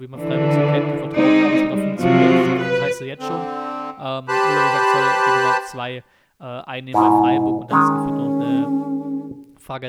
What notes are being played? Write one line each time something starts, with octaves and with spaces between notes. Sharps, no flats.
D3 E3
G#3 C4 D#4 D5
G3 G#3
C3 F3 F#3 C4 F4 F#4
B4
D3 C4
G4 B4 C5 A5 B5 F#6
G#2 B2 E4
D#3 G#3 C#4